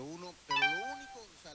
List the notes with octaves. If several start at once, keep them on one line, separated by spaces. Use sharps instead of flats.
B5
A5
G5